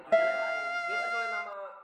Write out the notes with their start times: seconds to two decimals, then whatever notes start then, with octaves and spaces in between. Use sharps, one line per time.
0.12 E5 F5